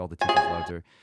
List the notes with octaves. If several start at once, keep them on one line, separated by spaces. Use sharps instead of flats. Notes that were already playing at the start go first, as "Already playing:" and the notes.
G#5
G#4
G#5